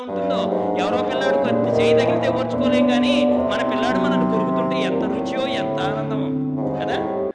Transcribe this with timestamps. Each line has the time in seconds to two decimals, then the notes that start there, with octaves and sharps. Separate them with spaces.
0.08 G2 F#3
0.36 A#3
0.45 A2
0.50 G#2
0.63 D4
0.90 G#2 A#3
1.09 C3
1.17 C#3 G3
1.44 A#2 D3
1.65 E3
1.72 D#3 C5
1.99 E3 C5
2.07 F3
2.13 E3
2.26 E3 C5
2.53 D3 B3
2.81 D5
3.08 D5
3.29 B2
3.35 C3 B3
3.62 D#4
3.90 F#3
4.17 D#3
4.45 C4
4.72 C4
4.88 A#2
4.99 A2 A#3
5.26 G3
5.53 D3
5.81 D3
6.08 C4
6.36 D3
6.56 A2
6.62 G#2 G3
6.89 A2 G3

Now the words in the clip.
ఉంటుందో. ఎవరో పిల్లాడు చేయి తగిలితే ఓర్చుకోలేం కానీ మన పిల్లాడు మనల్ని కొరుకుతుంటే ఎంత రుచియో ఎంత ఆనందమో. కదా?